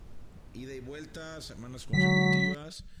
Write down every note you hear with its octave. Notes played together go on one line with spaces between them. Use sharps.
D3 F#3 G#3 B6